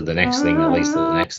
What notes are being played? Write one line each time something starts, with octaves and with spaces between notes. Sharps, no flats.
B3
D4
E4
C4
D4
E4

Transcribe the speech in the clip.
the next thing that leads to the next